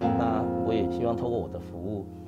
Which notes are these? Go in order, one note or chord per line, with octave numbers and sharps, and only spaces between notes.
F2 G#2 F3 A#3 C4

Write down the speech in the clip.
那我也希望透过我的服务，